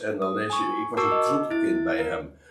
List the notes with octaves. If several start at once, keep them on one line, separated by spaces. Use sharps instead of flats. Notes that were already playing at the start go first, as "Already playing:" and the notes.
D#6
G#5 C#6
F#4 A#4 A5 C#6 D6 E6
D#5
E4 A6
A#4 F5